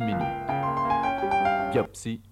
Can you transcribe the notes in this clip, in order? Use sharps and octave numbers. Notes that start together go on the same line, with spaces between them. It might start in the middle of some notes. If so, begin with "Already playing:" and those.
Already playing: A#3 F5
C#2
G5
C#2
C#3 G5
C6
A#3
C6
A#3
G#5
C#4 G5
G5
G3
G5
G2 F5
C#4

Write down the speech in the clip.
minute. Biopsie